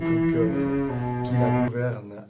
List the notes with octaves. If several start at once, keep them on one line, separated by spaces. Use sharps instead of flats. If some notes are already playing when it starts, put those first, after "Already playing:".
Already playing: E3
C#3
B2
B2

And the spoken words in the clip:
ton cœur, qui la gouvernent